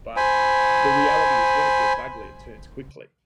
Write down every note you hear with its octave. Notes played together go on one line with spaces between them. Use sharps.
C5 G#5 B5